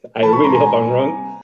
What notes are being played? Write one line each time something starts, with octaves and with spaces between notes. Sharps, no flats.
E3 A5 B5
B5 C#6
G#2 A#5 C6
G#5 A#5
B3
G3
C3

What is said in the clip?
I really hope I'm wrong,